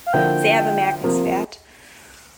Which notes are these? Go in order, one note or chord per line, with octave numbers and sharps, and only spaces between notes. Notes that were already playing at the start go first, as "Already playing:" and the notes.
F5
D3 F3 A#3 E4 G5
C3 F3 A#3